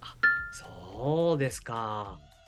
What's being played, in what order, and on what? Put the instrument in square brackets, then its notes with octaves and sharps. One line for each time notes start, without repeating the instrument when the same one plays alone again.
[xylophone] F6 A6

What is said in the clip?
そうですか